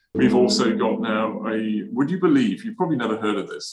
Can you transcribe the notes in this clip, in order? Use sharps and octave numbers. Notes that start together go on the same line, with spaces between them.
G3 G#3 B3 E4 A4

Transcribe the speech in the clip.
we've also got now a, would you believe, you've probably never heard of this.